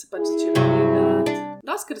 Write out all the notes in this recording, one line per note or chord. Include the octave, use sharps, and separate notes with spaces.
E4 G#4
G2 C3 F#3
D4